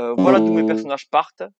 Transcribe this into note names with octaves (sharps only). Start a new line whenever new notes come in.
F#2
C3
A2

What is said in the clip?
voilà d'où mes personnages partent.